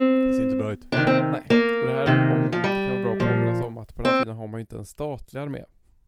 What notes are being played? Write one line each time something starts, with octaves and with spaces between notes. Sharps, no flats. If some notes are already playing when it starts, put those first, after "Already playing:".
Already playing: C4
C3 D#3 D4
C4
A#3
C3 D#3
F3
G3
A#2 F3
C4